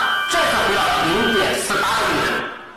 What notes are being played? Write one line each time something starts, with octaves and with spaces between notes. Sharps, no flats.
D6 F#6 G6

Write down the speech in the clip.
这次回到零点四八的位置。